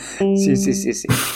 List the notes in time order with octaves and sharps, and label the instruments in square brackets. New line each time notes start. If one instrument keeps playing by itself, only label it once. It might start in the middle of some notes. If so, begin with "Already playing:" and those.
[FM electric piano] G3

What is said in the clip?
Sí, sí, sí, sí.